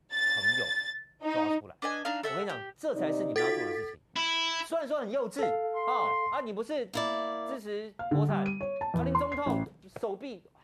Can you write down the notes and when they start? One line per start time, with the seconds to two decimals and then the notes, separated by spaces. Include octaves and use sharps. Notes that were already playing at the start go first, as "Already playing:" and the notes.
0.13 A6
1.22 D#4
1.82 D4 B4 D#5 G#5
2.05 D4 D#4 F5
2.23 A4 E5 F#5
2.49 G4
2.94 C3 D#4 D5
3.36 D#4 F4 F#4 A4 A6 B6
4.16 E4
5.39 A4 F5
5.75 C6
6.93 A#3 E4 D5
7.99 F5
8.11 D3
8.29 G3
8.46 D#7
8.61 C#5
8.81 A5
8.94 E2
9.15 C6
9.32 C7
9.46 A1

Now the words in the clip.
朋友抓出来，我跟你讲，这才是你们要做的事情。虽然说很幼稚，啊啊，你不是支持国产，啊，林总统手臂